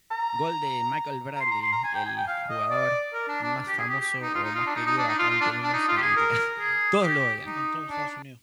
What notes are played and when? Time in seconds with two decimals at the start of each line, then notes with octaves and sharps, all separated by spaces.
0.11 A#5
1.36 A#5
1.41 C6
1.51 A#5
1.62 C6
1.73 A#5
1.84 G#5
1.94 G5
2.06 G#5
2.17 G5
2.27 F5
2.50 D#5
2.70 D5
3.14 A#4
3.28 D4
3.43 D4
3.68 G4
3.79 G#4
3.89 G4
4.00 G4
4.22 D#4
4.35 F4
4.44 D#4
4.55 F4
4.66 D4
4.76 D#4
4.87 D#4
4.98 D4
5.08 D#4
5.19 F4
5.30 F4
5.41 D4
5.63 D4
5.73 D#4
5.88 F4
5.97 G4
6.02 G#4
6.17 A#4
6.60 G#4
7.03 G4
7.46 D#4
7.90 D4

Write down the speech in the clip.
gol de Michael Bradley, el jugador más famoso o más querido acá en Columbus. No, mentira. Todos lo odian. En todo Estados Unidos,